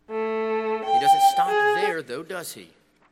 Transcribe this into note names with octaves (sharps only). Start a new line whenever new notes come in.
A3
G5
G#4